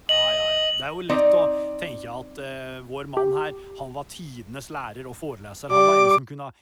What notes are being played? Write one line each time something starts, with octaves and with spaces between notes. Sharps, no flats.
D#5 F#7
C4 D#4 D5
G4
G3 D6